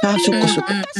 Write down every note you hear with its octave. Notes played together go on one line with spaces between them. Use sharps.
F4
G#5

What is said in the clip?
あそっかそっか。